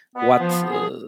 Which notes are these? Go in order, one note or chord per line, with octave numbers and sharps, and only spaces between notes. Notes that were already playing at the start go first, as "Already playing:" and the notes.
B3
F3
G#4